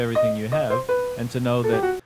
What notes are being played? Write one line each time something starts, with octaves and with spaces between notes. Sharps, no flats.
D#5
D#5
C5
B4
A4
G4
F#4